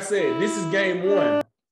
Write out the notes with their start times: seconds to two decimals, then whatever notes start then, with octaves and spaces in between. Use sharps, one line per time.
0.17 E4
1.07 D4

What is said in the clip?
said, this is game one.